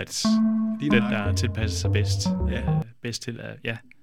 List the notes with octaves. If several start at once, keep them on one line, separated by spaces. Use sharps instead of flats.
A3
G#3
F#2
F2
G2
F#3
D2
D#3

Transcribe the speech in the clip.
at Den, der tilpasser sig bedst, ja. øh, bedst til at, ja.